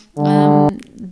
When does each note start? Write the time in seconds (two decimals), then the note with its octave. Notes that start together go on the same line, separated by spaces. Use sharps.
0.16 D3 G3